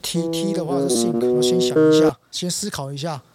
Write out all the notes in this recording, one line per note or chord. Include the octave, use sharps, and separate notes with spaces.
E3
C#3
B2
A#2
A#2
B2
D#3